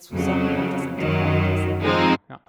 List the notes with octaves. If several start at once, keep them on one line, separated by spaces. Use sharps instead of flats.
F2 C#3 F#3
F#2 D#3 F#3
F3 G#3 C4 D#4